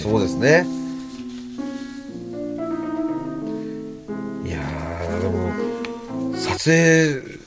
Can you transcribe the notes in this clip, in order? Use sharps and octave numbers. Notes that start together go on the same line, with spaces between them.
C3 E3 C4
B2
C#4
A#2 F3
D4
E4
D#4
D#4
E4
C3 D#3 D#4
D#4
A3
C3 E3 G#3
B2 G#3
A3
G#3
G#3
A#3
A2 E3 C4
F#4